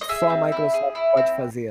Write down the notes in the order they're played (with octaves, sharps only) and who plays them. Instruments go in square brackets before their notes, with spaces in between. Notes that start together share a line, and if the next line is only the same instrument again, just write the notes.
[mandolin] D#5
G#4 E5
C4
E4
G#4
E4
C4